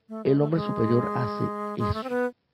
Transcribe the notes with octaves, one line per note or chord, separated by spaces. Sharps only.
A3
G#3
A3
A3
G#3
G#3
A3
C4
B3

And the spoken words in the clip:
el hombre superior hace eso.